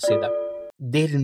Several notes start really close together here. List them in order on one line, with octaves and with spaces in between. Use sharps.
D5 F4 A4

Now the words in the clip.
seda. Del